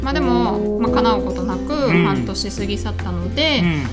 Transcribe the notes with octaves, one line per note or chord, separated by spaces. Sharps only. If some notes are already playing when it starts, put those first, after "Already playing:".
F3
G#3
B3
C4